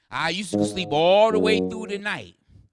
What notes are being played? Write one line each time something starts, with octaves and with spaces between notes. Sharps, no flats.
G#2
F#2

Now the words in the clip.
I used to sleep all the way through the night.